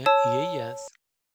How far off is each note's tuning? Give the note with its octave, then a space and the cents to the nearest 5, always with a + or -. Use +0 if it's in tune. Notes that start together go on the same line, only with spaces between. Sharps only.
C#5 +0 A5 -10 E6 +0